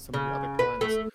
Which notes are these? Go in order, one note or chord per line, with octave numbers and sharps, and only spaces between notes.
C#3
B4
A3